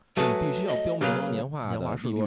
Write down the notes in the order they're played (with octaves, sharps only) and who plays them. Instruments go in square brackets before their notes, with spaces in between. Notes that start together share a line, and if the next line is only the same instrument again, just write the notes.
[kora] F#3 A3 G#4 [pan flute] B4
[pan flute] D#5
[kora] C#3 A#3 B4 [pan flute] F#3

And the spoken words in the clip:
就你必须要标明年化年化是多？